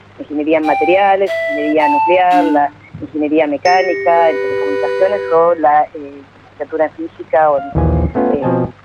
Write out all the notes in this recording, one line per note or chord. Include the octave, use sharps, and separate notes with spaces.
G5
E5
A5
D4
G4 A#6 C#7
B4
F5
A#1 D#2 E3 F3 G#5
A3 B3 C#4 F4
B2 F3 C4 D#5 G#5 A5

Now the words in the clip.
ingeniería en materiales, ingeniería nuclear, la ingeniería mecánica, en telecomunicaciones o la eh, licenciatura en física o en, eh,